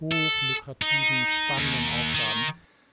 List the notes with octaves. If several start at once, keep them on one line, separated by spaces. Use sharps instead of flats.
A4
D#4
D#2
D#3